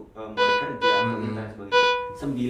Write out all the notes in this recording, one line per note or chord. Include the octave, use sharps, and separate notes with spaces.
B4
B4
B4